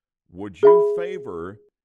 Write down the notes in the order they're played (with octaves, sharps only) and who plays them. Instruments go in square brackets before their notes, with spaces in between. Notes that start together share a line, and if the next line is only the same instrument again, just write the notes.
[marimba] G#4 E5 B5